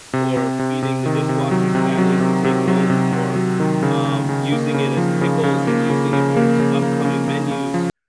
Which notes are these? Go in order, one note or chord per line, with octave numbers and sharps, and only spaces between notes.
C3
C3
C3
C3
D#3
C3
F#3
C3
F#3
C3
C3
F#3
C3
C3
F#3
D#3
C#3
C#3
C#3
A#3
C#3
F3
C#3
C#3
A#3
C#3
C#3
A#3
C#3
A#3
C#3
C#3
C#3
F3